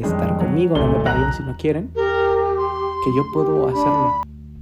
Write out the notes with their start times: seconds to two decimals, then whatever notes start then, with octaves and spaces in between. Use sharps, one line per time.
0.03 F2 D#3 G3 G#3 C#4
0.40 F#3
0.75 D1 A#2 A3 G7
1.06 B1 A#5 F#6 A#6
1.96 G4 A#4
2.58 C6
3.31 G4
3.72 D4 B5